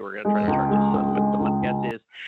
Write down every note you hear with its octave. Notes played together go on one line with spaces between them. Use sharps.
G#3
C#2
G#3
C#2
G#3
C#2
C#2